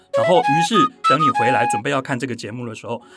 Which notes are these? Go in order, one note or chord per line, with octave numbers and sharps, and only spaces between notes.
C#5
E5
F#5
G#5
D#6
E6
D#6
G#5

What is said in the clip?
然后，于是等你回来准备要看这个节目的时候，